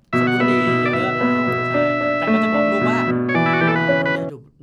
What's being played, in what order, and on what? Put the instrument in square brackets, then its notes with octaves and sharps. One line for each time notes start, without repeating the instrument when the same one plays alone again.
[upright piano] B2 [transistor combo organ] E5
[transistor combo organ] F#5
[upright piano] B3 [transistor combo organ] E5
[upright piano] B2
[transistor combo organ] D5
[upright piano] B2 [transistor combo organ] E5
[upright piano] B3
B2
D4
D4
A3
D4
B2
B2
[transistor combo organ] C#5
[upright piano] E3 [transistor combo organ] D5
[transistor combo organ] E4
F#4
[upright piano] E3 [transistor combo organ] G4
[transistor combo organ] A4
B4
[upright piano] C#4
[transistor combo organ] B4